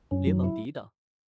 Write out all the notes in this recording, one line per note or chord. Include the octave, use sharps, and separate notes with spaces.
F#2 C#4
F#3
E4